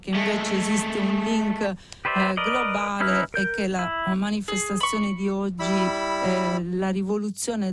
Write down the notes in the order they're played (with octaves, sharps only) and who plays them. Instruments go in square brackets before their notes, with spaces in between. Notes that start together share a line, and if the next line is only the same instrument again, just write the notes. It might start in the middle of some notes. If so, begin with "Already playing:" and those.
[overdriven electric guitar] G#3 A3
[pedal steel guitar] G4 B4 C5 D5 E5
A#4 B4 D5 D#5
C#4 D#4 E4 B4 F6
A#4 G6
E4
[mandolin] G#4
B5 C#6
[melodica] G3 E4 B5 E6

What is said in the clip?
che invece esiste un link eh, globale e che la manifestazione di oggi, eh, la rivoluzione